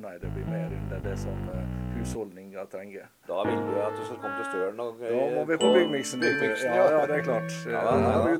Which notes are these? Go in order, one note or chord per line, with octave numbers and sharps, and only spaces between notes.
G#1
E3
G#1
G1
B1
G#2 A#3
A4
C#4
A3 D4 F#7
A4 G6 A6 D7
E3 C#5
F#2 C3 A3 A#3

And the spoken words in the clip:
Nei, det blir mer under det som uh, husholdninger trenger. Da vil du jo at du skal komme til støren. Og, Da må vi på byggmiksen. byggmiksen, ja, ja, det er klart. Ja, da, Her ja, er